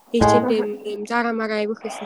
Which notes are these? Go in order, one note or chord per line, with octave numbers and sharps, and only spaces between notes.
A2 G#3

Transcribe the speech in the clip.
H&M Zara мара айгүйх байсан.